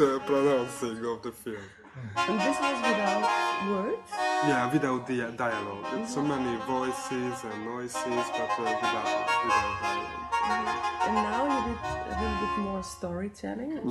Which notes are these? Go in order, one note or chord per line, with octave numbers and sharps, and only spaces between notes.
C#4
C#4 F4
D#4 F#4
C#4 F4
C4 D#4
D#4 F#4
A#4
F4 G#4
G#4
D#4 F#4
C#4 F4
C4 D#4
C4
C#4
C4
C#4
C4
C#4
C4
C#4
C4
C#4
C4
C#4
C4
C#4
C4
C#4
C4
A#3
C4 D#4
D#4
C#4 F4
D#4 F#4
G#4 C5
D#4 F#4
C#4 F4
D#4 F#4
A#4 C#5
G#4 C5
F4 G#4
A#4 C#5
G#4
F#4 A#4
F4 G#4
F4 G#4
F#4 A#4
G#4 C5
F#4 A#4
F4 G#4
D#4 F#4
F#4
C#4 F4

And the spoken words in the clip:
uh, pronouncing of the film. And this was without words? Yeah, without the dialogue. It's so many voices and noises, but uh, without without dialogue. And now you did a little bit more storytelling.